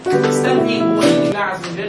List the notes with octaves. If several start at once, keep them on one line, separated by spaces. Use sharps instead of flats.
F#4
D3 G3 B3 G4
A4
G4
F#4
B2 A3 E4
E4
C3 E3 B3 D4